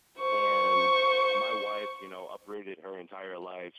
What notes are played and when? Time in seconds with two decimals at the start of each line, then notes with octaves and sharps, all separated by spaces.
0.19 C5 C#6